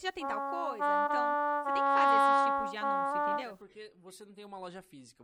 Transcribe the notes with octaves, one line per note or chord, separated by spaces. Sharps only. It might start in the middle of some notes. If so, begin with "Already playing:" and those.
C#4
D4
D4
C#4
C#4
D4